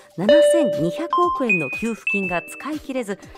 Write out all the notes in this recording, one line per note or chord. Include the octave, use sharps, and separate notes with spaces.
D5
C6
D#7
E7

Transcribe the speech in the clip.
7200億円の給付金が使い切れず